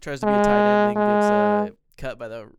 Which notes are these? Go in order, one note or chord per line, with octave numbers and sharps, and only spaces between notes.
G#3
G#3